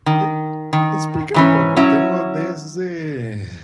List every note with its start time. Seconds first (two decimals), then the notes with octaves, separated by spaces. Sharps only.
0.06 D#3
0.73 D#3
1.34 G#2 E3 C#4
1.76 F#3 C#4 E4